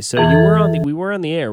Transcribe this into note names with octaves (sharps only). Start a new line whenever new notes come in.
F2 E3 G#4
A4